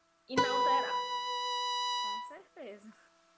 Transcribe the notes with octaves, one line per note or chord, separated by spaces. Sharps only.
B4 B5